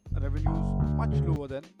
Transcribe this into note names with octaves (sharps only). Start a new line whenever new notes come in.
F#1
F#1
D2
C#3